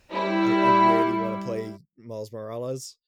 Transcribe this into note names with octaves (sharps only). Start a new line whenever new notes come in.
G3 E4